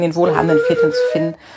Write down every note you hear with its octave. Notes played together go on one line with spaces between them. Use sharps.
A#4
G#4
A#4
B4
A#4
B4
D#5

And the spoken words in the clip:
den wohlhabenden Vierteln zu finden